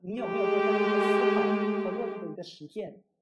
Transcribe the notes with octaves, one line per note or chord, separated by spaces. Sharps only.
G#3 A3 G4